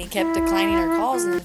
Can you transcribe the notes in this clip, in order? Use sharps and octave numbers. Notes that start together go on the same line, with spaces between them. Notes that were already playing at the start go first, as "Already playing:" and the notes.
E4
F4